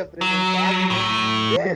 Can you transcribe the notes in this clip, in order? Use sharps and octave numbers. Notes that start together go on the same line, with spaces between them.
F#3
A2